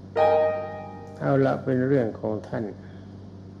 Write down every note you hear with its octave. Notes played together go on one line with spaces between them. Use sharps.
A#4 D#5 G5 G#5